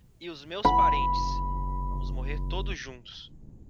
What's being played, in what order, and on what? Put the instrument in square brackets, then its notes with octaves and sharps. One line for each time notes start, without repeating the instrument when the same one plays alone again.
[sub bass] F#1 [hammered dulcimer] B5